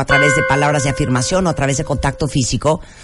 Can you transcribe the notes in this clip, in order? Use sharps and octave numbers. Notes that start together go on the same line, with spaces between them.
C5 C#6 F#6 G6 C7